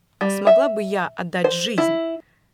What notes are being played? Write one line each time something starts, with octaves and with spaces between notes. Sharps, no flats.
G3
E5
C5
E4